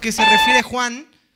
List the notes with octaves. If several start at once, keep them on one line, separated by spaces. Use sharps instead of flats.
A5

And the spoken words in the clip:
que se refiere Juan,